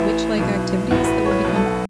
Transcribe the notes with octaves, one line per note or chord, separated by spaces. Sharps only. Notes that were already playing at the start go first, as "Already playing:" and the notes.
Already playing: A1 A2 E3 E4
B1 B2
A1 A2 E3 F#4
B4
C#5
B4
B1 B2 B4
A4
F#4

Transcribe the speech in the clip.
witch like activities that will become